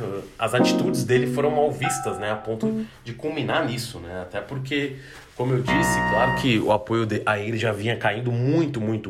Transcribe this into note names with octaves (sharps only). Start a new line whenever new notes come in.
F#3 A#3 C4 D#4 F4
B3
F#5 G5 E6
A3
B1 A#5 C7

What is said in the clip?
as atitudes dele foram mal vistas, né, a ponto de culminar nisso, né? Até porque, como eu disse, claro que o apoio de, a ele já vinha caindo muito, muito,